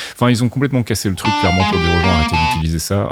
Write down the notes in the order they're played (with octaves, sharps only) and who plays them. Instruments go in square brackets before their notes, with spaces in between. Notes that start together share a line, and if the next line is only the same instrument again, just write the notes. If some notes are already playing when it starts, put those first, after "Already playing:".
[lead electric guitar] D4
F5
G#3
G4
A#3
B2